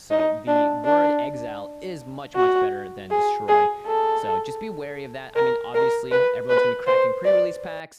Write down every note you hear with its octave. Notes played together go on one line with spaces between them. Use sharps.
D#4
D4
D4
F#4
G#4
G#4
A4
A#4
A#4
B4
B4
C5
D5